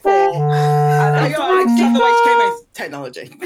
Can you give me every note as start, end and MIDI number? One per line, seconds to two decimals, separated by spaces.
0.06 0.27 67
0.33 1.28 50
1.47 1.62 66
1.65 1.98 58
1.99 2.51 70